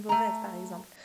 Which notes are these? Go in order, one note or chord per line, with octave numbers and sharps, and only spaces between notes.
A3 A#5